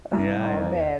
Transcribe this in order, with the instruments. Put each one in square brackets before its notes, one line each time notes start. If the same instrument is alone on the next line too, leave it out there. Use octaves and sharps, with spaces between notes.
[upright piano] C2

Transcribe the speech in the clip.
Ja, oh ja, man, ja.